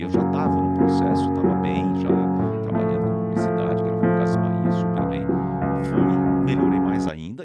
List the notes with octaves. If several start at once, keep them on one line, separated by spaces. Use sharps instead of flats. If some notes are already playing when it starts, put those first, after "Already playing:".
Already playing: F#2
C#3 F#3 A#3
F#2
C#3 F#3 A#3
F#2
C#3 F#3 A#3
F#2
C#3 F#3 A#3
A2
F3 A3
A2
F3 A3
A2
F3 A3
A2
F3 A3
C#2
C#3 F#3
C#2
C#3 F#3
C#2
C#3 F#3